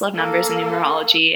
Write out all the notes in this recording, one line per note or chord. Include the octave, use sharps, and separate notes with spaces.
A#3 A4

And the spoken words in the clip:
love numbers and numerology,